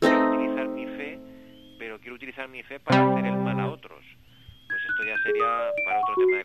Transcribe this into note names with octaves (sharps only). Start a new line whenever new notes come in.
A3 C4 D#4 D#5
C3 G3
G#6
F#6
D#7
G6
G#4
D#6
D5
D7
F#5
C#6
F#4
C7